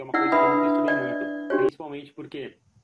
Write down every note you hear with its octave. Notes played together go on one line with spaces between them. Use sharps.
E4 D5 F#5 E6
D4 B4 E5 F#5 B5 D#6
D5
D4 F#4 G4 C#5